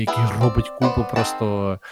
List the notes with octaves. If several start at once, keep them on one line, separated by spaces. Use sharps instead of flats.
B3 D4 E4 G#4
C4 D5
B3 C5 D5 E5 F#5
D#3 C4 G#4 F#5 A5